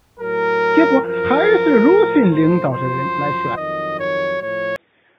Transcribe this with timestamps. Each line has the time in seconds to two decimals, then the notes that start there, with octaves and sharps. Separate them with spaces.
0.18 A2 F#3 A#4
1.03 F#2 F3 A#4
1.88 A2 F3
2.30 C5
2.72 F#2 F3 C5
3.57 F2 D#3 F#3 D#5
3.99 C#5
4.41 A2 F3 C#5